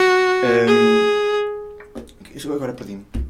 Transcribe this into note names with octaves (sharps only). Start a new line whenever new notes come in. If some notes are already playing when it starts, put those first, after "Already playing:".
Already playing: F#4
G#4